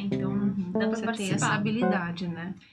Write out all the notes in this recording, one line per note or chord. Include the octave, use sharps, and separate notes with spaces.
D#2 C3 G3
A3
A#2 D3 D#3
F#3 C5 F#5